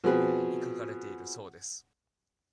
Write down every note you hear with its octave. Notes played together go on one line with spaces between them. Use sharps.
B2 F3 C4 G#4 B4